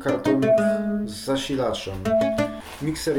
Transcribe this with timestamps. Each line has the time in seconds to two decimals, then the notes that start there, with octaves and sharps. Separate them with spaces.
0.08 D4
0.25 D#4
0.42 A3
0.58 G#3
2.05 A3
2.21 C#4
2.38 D4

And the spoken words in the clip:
kartonik z zasilaczem. Mikser